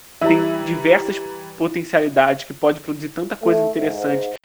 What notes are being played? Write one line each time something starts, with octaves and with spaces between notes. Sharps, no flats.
E3 G3 E4 E5 A#5
A3
G#2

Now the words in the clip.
tem diversas potencialidades que pode produzir tanta coisa interessante,